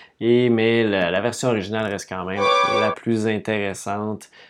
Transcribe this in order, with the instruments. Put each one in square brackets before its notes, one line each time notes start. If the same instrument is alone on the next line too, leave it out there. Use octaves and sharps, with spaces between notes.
[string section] B4 C#5 G5 C#6 D6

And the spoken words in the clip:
Et, mais la, version originale reste quand même la plus intéressante.